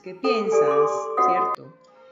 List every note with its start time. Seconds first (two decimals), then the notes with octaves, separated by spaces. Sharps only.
0.24 A4 G5
0.52 G4 A4 D5 G#5
0.68 C6 D6
1.17 F#4 C#5 D#5 F#5 D#6